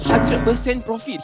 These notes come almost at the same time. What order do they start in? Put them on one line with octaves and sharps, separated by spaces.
C#3 A2 E2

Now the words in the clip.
100% profit.